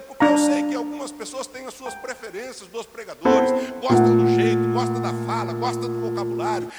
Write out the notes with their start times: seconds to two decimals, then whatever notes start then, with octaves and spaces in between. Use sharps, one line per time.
0.20 D4 F5 A#5
1.86 G5
3.25 B3 C4 E4 A4 C5 F#5
3.89 A#2 A3 F#5